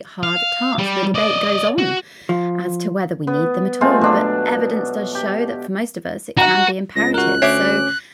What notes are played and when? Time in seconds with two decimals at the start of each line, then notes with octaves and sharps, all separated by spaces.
0.23 F5
0.78 G3
1.15 D5 D#5
1.78 F#4
2.29 F3
3.27 B3
3.81 G#3 A3 C4 F4
4.01 B2 F#3 D4
5.15 G4
6.38 F#4 F#5 A#5
6.96 C#2 A#6
7.14 F#4 A#4 F#6
7.42 D2 C#4 C#5 E5 D6